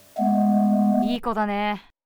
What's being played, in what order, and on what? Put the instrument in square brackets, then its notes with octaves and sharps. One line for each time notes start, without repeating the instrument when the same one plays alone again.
[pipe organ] G#3 A3 B3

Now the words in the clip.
いい子だね